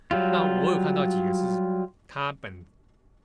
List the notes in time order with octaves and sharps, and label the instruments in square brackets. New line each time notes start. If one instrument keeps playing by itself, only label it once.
[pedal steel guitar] F#3 G3 F4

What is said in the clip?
那我有看到几个是他本